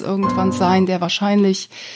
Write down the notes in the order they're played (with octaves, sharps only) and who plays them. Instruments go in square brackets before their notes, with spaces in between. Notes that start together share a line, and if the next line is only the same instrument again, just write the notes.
[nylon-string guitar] G2 B2 [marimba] C5 [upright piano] C6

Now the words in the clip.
irgendwann sein, der wahrscheinlich